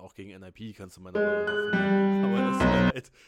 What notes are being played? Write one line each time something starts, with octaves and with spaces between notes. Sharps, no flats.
G#3
F#6
G3
C4
B1